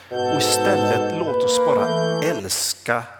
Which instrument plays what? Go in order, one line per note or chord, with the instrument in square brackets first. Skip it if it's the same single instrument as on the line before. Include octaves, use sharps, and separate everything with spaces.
[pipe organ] G#2 A4 G6 [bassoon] B2
[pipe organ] A#3 [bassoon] B4
[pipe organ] E3 G6 [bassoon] A3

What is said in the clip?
och istället låt oss bara älska